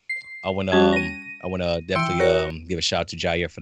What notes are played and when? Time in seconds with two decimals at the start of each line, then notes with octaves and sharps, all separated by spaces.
0.09 C7
0.72 G3 C#4 F#4 A5 G#6
0.93 A#6 D#7
1.95 E3 G5 C6 E6 C#7 D7
2.19 F#4 A#4 C#5 F#6 A#6 C#7